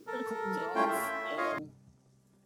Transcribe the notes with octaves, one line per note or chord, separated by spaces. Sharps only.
A4 A#4
A3 C#4 E4 F4 G5
E5
F4 C#5 D#5 F5